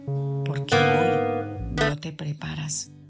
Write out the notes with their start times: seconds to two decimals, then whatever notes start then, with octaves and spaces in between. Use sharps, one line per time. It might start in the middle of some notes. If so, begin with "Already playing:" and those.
0.07 C#3
0.72 G#2 A#3 B3
1.60 A1
1.77 A3 B3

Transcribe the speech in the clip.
porque hoy no te preparas